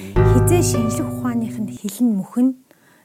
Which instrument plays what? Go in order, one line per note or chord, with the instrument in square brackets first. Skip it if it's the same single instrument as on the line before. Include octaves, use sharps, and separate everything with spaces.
[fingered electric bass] G#1 [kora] B2 G4
[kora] D5